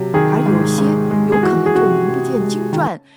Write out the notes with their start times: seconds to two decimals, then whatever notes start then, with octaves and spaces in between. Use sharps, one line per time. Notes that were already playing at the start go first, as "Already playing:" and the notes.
Already playing: C3 F#3
0.14 D#3 G#4
0.46 G#2
0.78 G#2
1.11 G#3
1.32 G#4
1.43 E3 F#4
1.66 G#4
1.75 C3 F#4
2.08 C3
2.40 G#3
2.73 D#3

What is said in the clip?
而有一些有可能就名不见经传，